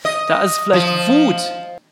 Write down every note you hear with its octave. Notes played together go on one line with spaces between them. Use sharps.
D#5
F3